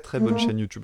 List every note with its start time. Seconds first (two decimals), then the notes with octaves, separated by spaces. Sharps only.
0.17 A3
0.28 A#3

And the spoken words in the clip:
très bonne chaîne YouTube.